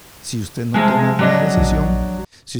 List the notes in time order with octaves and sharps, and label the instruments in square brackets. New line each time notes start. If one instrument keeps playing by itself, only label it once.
[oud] C3 F3 G#3
F#3 D4 D#5
[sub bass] A#1